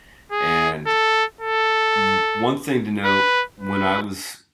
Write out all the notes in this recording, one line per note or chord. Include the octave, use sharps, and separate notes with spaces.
G#4
A4
A4
B4
B4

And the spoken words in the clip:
and one thing to note when I was